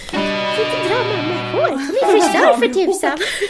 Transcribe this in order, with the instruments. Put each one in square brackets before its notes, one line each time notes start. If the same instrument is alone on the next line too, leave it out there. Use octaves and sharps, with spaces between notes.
[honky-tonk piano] G3 D4 [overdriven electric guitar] F#4 D#5
[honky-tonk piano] F#4 E5 G#5
[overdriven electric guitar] G4 G5